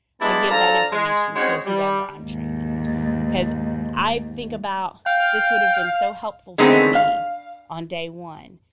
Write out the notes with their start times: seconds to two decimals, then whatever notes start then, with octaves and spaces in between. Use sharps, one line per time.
0.21 G3 G#3 B3 D4 E4 A5
0.50 F3 D4 A4 F5 A5 A#5
0.92 G#3
1.36 G#3 C4 C#4 D#4 F#4 C#5
1.66 G3
2.21 D#2 G#2
5.06 F5 G5
6.58 D3 D#3 G#3 A3 B3 C4
6.95 F5